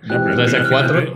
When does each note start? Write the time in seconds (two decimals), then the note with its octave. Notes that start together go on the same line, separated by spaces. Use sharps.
0.10 E3 G#3 C4 D#4 G4 F#6
0.28 F6
0.56 F#6
0.65 F6
0.83 E3 G6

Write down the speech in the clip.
No, pero Traes a cuatro.